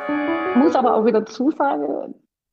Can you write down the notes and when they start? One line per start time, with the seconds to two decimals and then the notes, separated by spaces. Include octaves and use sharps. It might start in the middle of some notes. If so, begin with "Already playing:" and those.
Already playing: G#3 C#4 G#4 D5 F#5
0.09 D4
0.28 E4
0.46 F#4
0.64 B4
0.83 A4